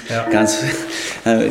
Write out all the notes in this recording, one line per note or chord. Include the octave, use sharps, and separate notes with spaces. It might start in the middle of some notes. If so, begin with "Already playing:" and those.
D#4 E4 C#5 D#5 F5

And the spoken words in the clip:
ja. ganz, äh,